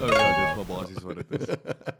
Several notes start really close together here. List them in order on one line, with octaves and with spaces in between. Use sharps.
D#5 C#5 F5 G#5